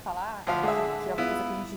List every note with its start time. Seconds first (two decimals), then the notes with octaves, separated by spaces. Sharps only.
0.47 D2 F3 F5
0.63 D3 G#3 G#4 E5
1.18 B3 E4 F4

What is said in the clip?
falar, que, que é uma coisa que a gente